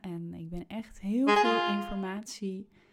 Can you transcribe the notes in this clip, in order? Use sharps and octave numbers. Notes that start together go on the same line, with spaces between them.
G#3
G#4
F4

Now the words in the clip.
En ik ben echt heel veel informatie